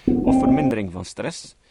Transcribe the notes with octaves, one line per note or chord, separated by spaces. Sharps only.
B3
C4
C4